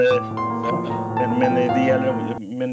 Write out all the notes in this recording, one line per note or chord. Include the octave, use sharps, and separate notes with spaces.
A2 D6
A2
C6
A#3
C6
F3
A2 A#5
A2
A5
A#3
G5
F3
A2 F5
A2
A#3